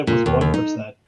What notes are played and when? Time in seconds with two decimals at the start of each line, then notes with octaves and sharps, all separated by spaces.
0.07 A#2
0.26 D#2
0.41 D#2
0.54 D#4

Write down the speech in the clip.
it was 1%.